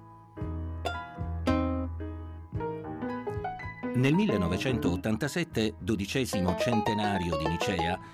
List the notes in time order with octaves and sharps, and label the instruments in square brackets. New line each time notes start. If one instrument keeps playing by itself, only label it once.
[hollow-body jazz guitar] F5
C4 D#4
[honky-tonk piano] A#4
D#2
B3
G#4
F#5
B6
B3
A#5
G#3
B1
D3
C#3
[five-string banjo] C4
A3
D#5
G#4
A#5
F#4
A5
C#5
A4
B3
G#4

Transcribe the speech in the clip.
Nel 1987, dodicesimo centenario di Nicea,